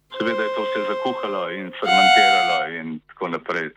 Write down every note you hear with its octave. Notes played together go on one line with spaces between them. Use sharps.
C5
F5 F#5